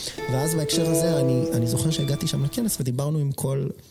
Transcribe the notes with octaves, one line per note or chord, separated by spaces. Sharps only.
A4
E3
D6